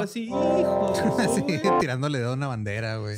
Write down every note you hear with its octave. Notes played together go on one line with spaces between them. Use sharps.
F2 C3 G3 C4
D3 F3 C4 F4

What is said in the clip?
así, hijo de su, Sí, tirándole de una bandera, güey.